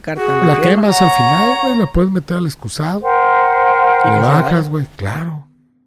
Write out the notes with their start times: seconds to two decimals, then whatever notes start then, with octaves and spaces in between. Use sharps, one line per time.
0.17 F#4 G#4
0.90 C#5 F#5 A#5
3.01 A#4 C5 F#5 G5